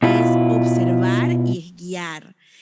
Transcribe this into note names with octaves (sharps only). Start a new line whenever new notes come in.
B2 E4 F4